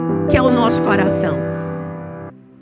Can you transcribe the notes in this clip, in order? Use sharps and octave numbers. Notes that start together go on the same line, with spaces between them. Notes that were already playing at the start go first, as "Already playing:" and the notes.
Already playing: E3 B3
G2
D4
B3
E3
G2
D4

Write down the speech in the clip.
que é o nosso coração.